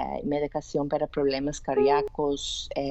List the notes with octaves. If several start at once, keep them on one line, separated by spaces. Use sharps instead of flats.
G#4